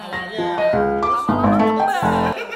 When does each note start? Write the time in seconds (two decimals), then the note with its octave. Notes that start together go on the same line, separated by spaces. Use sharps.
0.13 A#6
0.38 F3
0.58 D#5
0.73 C#2
1.03 D6
1.29 G1
1.44 G#1
1.59 A3
1.80 G5
2.02 F1